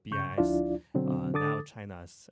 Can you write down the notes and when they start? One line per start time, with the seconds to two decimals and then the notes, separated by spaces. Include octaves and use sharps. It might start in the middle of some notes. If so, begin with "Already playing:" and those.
0.11 G2 C#3 C#6 G6
0.38 D2 F3 D4 E4 F4 D5
0.94 B2 D3 F#3 C4
1.34 D3 A4 D6 D#6 A6